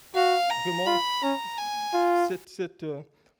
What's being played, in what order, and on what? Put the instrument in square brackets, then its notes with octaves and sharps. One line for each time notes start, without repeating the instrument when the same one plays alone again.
[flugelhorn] F#4 [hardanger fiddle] F5
[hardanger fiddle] A#5
[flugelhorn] F4 [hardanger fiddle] B5
[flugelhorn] C#4 [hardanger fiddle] A#5
[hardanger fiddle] G#5
[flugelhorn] F4